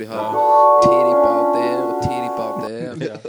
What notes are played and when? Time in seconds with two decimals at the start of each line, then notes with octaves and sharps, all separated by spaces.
0.16 E4 B4 A5
0.32 F#4 A4 D5 C#6
0.78 F4 B4
1.11 C#4 D4
1.63 F#4